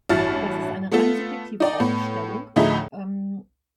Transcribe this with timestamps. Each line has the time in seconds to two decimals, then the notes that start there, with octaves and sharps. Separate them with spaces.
0.09 A1 G2 E4 F#4 F6 A6
0.92 A3 B3 F4 A4
1.60 D#4 D5
1.80 A2 B3
2.56 D2 A2 F3 D#4 G#4 E5